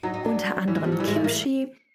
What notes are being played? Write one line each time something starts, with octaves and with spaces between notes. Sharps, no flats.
F#3 D#4
D#4
D4
E3 C#4
G#3
F3 G3
F#3
E3 G3
G#3
A3
A#3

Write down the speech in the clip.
Unter anderem Kimchi,